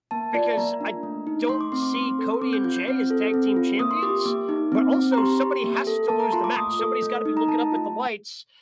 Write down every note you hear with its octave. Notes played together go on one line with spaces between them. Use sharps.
A#3 A5
F4 D5
A#3 A#5
D4
A3
D#4
A3 C6
D6
C4 C6
D6
C4 C6
A4
C4 D6
G6
F4 G6
G6
C4
A4
C4
F4
A#3 D#6
C6
G4 D6
A#3 D6
D#4
C4
C4
A#5
G4 C6
G4
A#3
A4
A#3 A5
A#5
F4 C6
D6
A3 D#6
A4
A3
D#4
A#5
A3 A5
F4